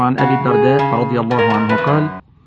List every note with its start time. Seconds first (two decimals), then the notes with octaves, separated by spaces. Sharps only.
0.18 C#3 F#4
0.48 G#4
0.79 C#3
1.31 B2
1.38 A#2 A#4
1.50 A#2
1.54 G#2
1.69 F#2 B4
1.78 E2
1.87 F#2